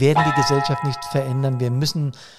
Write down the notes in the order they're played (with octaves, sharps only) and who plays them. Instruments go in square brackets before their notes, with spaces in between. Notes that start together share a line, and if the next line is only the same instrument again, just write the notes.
[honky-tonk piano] F5 G#5 B5 E6 A6 A#6